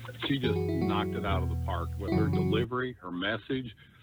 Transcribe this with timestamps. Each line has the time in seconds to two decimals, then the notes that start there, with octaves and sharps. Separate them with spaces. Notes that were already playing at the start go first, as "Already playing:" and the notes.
Already playing: A#2
0.43 F#2 E3 G#4
0.56 F#4
0.69 E4
0.81 F#3 F#4
1.28 E2 B2
2.08 E4
2.12 F#2 C#3 E3 F#3 F#4
2.33 F#3 F#4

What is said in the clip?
she just knocked it out of the park with her delivery, her message,